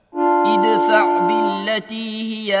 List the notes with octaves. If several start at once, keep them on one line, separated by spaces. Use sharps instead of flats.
D4 F4